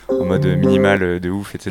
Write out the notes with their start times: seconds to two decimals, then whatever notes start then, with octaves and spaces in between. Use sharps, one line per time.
0.09 C4 G4 C5
0.36 D3
0.63 C4 G4 C5